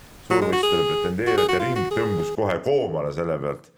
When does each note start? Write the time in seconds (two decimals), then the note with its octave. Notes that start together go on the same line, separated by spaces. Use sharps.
0.30 F#3
0.42 G#3
0.53 F#4
0.63 G#4
1.27 F#4
1.38 G#4
1.49 F#4
1.60 F4
1.75 F#4
1.91 G#4